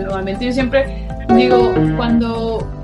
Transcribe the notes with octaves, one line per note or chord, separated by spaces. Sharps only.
F#4
F#4
D#3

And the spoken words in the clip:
nuevamente. Yo siempre digo, cuando